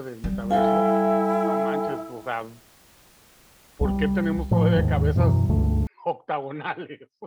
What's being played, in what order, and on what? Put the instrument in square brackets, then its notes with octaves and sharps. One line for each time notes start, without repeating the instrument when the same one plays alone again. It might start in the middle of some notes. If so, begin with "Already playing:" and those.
[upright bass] G3
[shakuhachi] E4 [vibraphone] A4 G5 G#5 [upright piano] F5
[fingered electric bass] C2 G3
A2 F3
D#2 G#2 D#3
F#2 B2 E3 F#3
C#2 G2 D3 A3